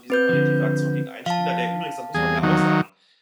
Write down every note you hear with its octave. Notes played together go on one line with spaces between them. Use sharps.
C4 B4 G6
D3 F3
F3 F5 A5
E2 G3 C4 G#4
D#3 F#3